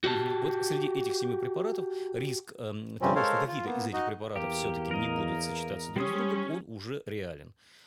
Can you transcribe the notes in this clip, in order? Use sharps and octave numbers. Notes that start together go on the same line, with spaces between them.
F#4 G4 D5 A5
G2 C3 F3 G3 C4 C#4
G#3 A4 A#4 C5 C#5 F5
F4
A#3 B3
D#4 F#4 D#5
E2 A#3 G4
A#4 D#5
G3 C#4 G4 C5 D#6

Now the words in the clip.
Угу. Вот среди этих 7 препаратов риск э, того, что какие-то из этих препаратов все-таки не будут сочетаться друг с другом, он уже реален.